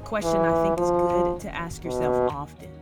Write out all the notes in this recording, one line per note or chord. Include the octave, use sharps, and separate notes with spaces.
E3
F3
B2